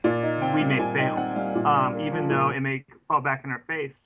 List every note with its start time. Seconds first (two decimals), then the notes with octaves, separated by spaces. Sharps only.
0.04 A#2 D5
0.23 D#4
0.42 C4 G5
0.61 G3
0.79 A#2 G#5
0.98 D#4 G5
1.17 C4 F#5
1.36 G3 F5
1.55 A#2
1.74 D4
1.93 A#3
2.12 F3
2.30 A#2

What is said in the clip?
we may fail, um, even though it may fall back in our face.